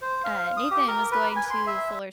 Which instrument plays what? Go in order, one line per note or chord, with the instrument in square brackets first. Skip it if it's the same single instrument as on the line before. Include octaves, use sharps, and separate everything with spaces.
[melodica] C5
F5
D#6
G4
A#4
B4
G#5
C6
E5